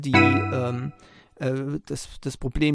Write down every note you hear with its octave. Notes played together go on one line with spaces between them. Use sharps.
G2 E4 F#5 E6 B6 D#7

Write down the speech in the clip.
die ähm, äh, das, das Problem